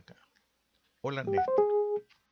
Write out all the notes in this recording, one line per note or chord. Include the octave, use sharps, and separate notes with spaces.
G4
F#5
C5
G#4